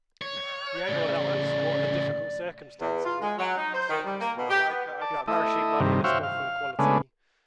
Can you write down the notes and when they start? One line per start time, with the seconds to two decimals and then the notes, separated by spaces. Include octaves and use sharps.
0.22 C#5
0.88 A2 C#3 D5
2.81 E2
3.05 F4
3.22 G#3
3.38 F#3
3.57 D#4
3.73 C5
3.89 D#3
4.06 G3
4.21 A#3
4.37 B2
4.50 G4
4.70 B3
5.02 D5 A5
5.28 A3 E4 D#5
5.80 G2 C3 D#3
6.04 F#4 C5 C#5 E5 F5 G5
6.23 F5
6.79 C#3 G#3 A3 B3 D4